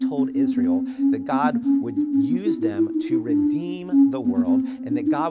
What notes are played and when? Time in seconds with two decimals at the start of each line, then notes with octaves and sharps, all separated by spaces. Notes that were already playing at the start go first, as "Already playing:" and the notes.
0.01 C4
0.17 C4
0.34 C#4
0.43 C4
0.54 B3
0.65 C4
0.99 C#4
1.31 C4
1.42 B3
1.52 A#3
1.64 C#4
1.96 D4
2.13 C#4
2.29 B3
2.45 E4
2.61 E4
2.78 E4
2.94 D#4
3.10 E4
3.27 D4
3.92 C#4
4.25 B3
4.35 B3
4.46 C4
4.90 D4
5.06 D#4